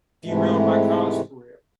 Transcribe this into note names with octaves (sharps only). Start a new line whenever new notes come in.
G#2 C3 E3 G#3 A3